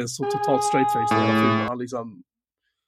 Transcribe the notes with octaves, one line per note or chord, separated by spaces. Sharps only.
G#4
A2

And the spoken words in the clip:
är så totalt straight-faced i hela filmen. Han liksom,